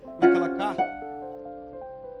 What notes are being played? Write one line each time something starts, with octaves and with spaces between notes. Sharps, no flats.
C#4 F4 F#5
F#5